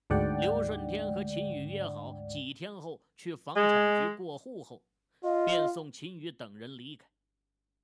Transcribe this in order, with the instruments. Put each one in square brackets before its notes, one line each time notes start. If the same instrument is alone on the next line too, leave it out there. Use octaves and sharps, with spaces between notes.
[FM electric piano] D2 G#2 D4 D5 F#5 G5
[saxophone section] G#3
[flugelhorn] F4 [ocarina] D#5